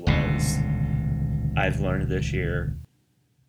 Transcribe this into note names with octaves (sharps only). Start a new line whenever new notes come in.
D#1 C#2 B2 D3